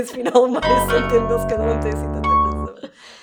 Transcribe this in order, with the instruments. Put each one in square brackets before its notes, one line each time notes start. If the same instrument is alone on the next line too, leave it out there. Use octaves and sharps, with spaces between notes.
[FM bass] F#1 [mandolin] D#4 B5
[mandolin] A3 A#4
[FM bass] D2
[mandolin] C#6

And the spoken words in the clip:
afinal o Mário Centeno se calhar não tem assim tanta razão.